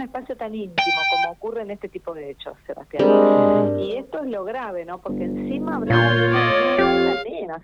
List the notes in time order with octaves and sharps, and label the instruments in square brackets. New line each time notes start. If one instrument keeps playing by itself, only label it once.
[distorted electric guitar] G5
[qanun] G3 [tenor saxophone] G#3 [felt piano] C4 G#4 A#4 [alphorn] D4
[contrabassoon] G1
[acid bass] A#2 [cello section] F4 C#5 [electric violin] C6 G6
[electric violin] D5 D#5
[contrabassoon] F2 [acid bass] G4 [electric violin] F5